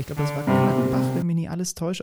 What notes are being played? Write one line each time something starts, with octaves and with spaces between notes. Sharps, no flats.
D3
G2 C3
G#2
A#2
C3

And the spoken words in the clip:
Ich glaube, das war Gladbach, wenn mich nicht alles täuscht.